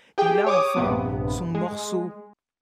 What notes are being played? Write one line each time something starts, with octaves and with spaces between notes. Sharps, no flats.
G4 G#4 G5
C#5 D6 D#6
A#1 G2 C3 B3
G#3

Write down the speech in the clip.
il a enfin son morceau,